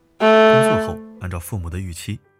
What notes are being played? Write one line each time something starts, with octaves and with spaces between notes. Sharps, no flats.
A3